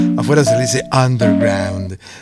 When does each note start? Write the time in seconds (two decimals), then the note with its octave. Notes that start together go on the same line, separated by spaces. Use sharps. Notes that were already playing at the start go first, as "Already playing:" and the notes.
Already playing: F3 A#3 D4
0.47 E5
1.21 G3 A#3 C#4 D#5
1.41 D5
1.59 D#5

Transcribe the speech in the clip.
Afuera se le dice underground,